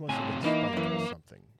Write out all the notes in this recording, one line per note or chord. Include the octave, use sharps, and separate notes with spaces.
A2 C3 G#5
E3 A#3 D#4 E4
F#2 E3